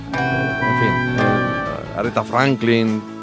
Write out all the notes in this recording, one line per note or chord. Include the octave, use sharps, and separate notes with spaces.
C3 E3 F#4 G5
B2 B5
D#3 C4 D5